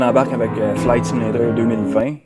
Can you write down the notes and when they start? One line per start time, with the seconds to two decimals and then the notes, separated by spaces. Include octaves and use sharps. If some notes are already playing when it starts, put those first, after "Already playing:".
Already playing: B3 C4
0.09 E3
0.26 A3
0.43 G#2
0.59 C4
0.77 E3
0.93 A3
1.09 G#2
1.26 C#4
1.42 D#3
1.60 G#3
1.82 C#4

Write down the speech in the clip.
embarque avec euh, Flight Simulator 2020.